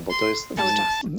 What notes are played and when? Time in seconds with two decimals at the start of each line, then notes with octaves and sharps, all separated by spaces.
0.10 C6
0.57 A5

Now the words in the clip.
bo to jest. Cały czas.